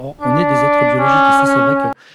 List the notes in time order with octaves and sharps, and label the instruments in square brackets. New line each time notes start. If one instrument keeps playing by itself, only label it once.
[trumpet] D4
C#4
C#4